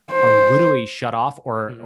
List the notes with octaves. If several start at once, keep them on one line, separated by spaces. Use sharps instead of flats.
C5